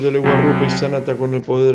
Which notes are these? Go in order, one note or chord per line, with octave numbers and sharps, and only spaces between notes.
C#2 C3 F#3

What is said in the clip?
delegó a Rupa y Sanata con el poder